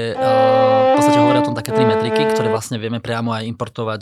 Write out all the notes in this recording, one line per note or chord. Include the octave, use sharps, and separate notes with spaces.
C4
D4
A3
A3